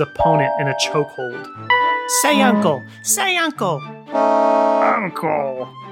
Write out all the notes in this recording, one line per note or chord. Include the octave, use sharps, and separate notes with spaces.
D5 E5 F5 G#5 A#5
B4 B5
G#3
A3 C#4 D#4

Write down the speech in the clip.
opponent in a chokehold. Say uncle! Say uncle! Uncle.